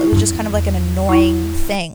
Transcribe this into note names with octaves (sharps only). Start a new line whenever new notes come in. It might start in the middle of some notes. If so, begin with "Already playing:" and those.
Already playing: E4
G2
F2
E2
E4